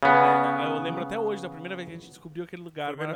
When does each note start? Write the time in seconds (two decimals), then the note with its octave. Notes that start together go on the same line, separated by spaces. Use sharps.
0.03 C#3 B3